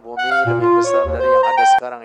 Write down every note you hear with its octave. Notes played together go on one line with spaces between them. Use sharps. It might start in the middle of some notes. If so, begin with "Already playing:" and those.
F#5
F5
A#2
F4
C#5
D#2
C5
A#5
G5